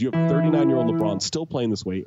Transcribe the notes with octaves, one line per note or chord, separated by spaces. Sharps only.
E3 E4